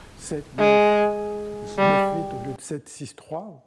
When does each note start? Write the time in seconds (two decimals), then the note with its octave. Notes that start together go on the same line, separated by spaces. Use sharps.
0.59 G#3
1.78 G3